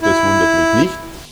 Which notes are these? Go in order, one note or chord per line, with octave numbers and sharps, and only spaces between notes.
E4